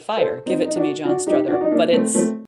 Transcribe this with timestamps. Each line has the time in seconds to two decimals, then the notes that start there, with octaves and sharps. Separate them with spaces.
0.17 A4 C5
0.46 C4 D#4
0.65 D#4
0.76 D4 F#4
1.05 D4 F#4
1.27 D#4 G4
1.48 D4 F#4
1.61 D#4
1.71 A#3 D4
1.93 A3 C4
2.14 A3 C4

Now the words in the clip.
fire. Give it to me, John Struther. But it's